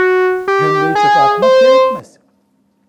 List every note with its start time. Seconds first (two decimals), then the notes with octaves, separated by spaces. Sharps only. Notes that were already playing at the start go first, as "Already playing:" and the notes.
Already playing: F#4
0.48 G4
0.95 G#4
1.42 C5